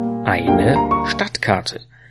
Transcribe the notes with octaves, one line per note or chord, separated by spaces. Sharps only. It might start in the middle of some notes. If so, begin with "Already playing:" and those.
Already playing: A#2 G3 A#3
D2 D3 G3 A#3 G5
A#5
C#6